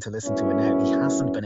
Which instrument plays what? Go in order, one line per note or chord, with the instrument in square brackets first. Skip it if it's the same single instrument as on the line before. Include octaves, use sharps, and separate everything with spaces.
[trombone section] F#2 A2 B3 C#4 E4